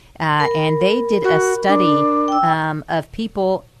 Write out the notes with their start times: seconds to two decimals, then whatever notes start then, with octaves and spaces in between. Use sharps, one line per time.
0.40 A#4 B5
1.24 F#4
1.69 D4
2.28 G5 E6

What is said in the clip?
uh, and they did a study um, of people